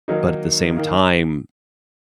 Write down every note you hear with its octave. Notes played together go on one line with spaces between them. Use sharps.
D#3 F#3 A#3 D#4
D#3 A#3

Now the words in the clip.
but at the same time,